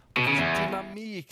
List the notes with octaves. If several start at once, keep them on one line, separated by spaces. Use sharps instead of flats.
B2
C#3
E2